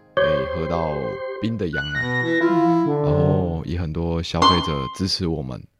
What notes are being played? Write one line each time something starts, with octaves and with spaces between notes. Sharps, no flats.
G4 C5 C#5 C6
F#6
B2 A#6
E3
E4 F4
D3
C3
C6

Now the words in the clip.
可以喝到冰的羊奶，嗯哼，然后也很多消费者支持我们。